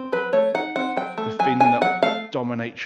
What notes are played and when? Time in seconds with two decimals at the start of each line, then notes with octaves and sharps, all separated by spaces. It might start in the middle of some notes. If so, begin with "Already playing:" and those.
Already playing: C4
0.12 F#3 B4
0.33 A3 C#5
0.55 D#4 F#5
0.76 C4 F#5
0.96 F#3 G5
1.18 A3
1.39 F#3 G#5
1.60 D4 G#5
1.81 F#3 F#5
2.03 A3 F5